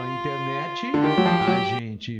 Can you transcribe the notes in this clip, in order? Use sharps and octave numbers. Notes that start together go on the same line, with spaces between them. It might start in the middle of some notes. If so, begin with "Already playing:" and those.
Already playing: F4
D3
D#3 G4
F#3
F3
F#3